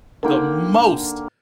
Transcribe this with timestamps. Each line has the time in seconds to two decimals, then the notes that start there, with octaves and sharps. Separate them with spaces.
0.23 D3 A#3 D#4 A#4 G5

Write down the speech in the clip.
the most